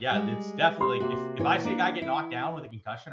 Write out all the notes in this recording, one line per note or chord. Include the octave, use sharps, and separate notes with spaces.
G3 G#3
G4 C6
C3 A#3 F#4
A#2 E3 C#5
A#3 D4 D5
E4